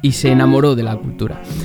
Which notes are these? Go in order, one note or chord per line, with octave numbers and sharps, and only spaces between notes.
E4 F#4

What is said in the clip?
y se enamoró de la cultura.